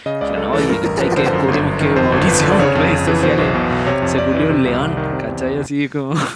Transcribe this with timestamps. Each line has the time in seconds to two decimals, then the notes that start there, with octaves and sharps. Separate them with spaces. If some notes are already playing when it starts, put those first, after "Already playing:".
0.06 C#3 D#5
0.21 C#2 D5
0.37 C#2 A4
0.53 E3 A4
0.69 G2 A#4
0.85 A1 A#4
1.01 F3 B4
1.17 D3 C5
1.33 F#2
1.48 G1
1.65 G1
1.81 D#3
1.96 F2 C5
2.12 G1
2.28 F3 B4
2.44 D3
2.52 D5
2.59 C#3 C#5
2.75 F2
2.91 F2
3.07 E3
3.23 B2 C5
3.38 B1
3.55 B2
3.70 B1
3.86 C3 C#5
4.02 F2
4.18 F2 D5
4.34 E3
4.49 C3
4.66 C2
4.81 C2
4.97 D#3
5.13 C3
5.29 E2